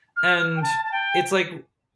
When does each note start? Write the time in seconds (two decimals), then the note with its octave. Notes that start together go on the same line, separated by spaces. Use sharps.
0.16 F6
0.39 F6
0.56 G5
0.62 A5
0.85 A5
0.92 G5